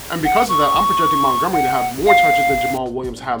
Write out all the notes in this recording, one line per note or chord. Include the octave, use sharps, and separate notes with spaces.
F#5
C#6
F#5
F5